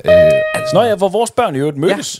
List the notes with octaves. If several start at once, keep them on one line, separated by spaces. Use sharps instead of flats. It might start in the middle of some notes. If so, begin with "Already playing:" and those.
D#5